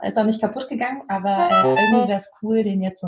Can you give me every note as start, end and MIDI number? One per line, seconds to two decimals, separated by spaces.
1.38 1.47 65
1.51 1.61 76
1.62 1.74 48
1.76 1.90 81
1.92 2.04 59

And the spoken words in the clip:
Er ist auch nicht kaputt gegangen, aber äh, irgendwie wäre es cool, den jetzt so